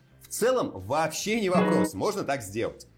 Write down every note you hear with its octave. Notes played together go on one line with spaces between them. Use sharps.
F#3 D#4 G#4 B4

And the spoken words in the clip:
В целом, вообще не вопрос, можно так сделать.